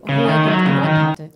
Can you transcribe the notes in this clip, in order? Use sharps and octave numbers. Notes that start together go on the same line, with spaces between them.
C#3
D#3
F#3
C#3
D#3